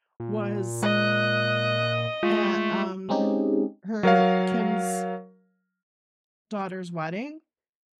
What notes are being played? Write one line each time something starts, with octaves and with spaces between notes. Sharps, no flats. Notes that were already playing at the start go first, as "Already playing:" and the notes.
A#2
G#3 D#5 F#6
G#3 A3 F4
G#3 C4 C#4 D#4 G4 G#4
F#3 A#4 C#5 F5